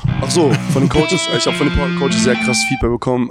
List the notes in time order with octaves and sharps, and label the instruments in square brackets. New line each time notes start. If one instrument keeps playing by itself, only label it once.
[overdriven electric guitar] B1
E4
F3
A3
G5